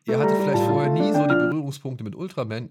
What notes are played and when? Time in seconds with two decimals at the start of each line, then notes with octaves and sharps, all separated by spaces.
0.08 A3
0.23 G3 A#5
0.39 G3
0.54 F4 A5
0.69 F4
0.84 A3
1.00 D4
1.14 D4 G5
1.30 F3 F6